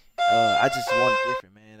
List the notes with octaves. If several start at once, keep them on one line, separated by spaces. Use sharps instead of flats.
F5
C5